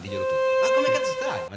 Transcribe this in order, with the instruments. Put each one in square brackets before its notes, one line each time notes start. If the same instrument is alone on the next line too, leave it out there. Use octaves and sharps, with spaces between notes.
[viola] C5